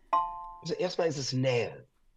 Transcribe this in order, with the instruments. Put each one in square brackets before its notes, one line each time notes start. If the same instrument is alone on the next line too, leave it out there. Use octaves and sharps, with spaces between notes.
[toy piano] F5 A5 C6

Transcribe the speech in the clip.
also erstmal ist es Nähe.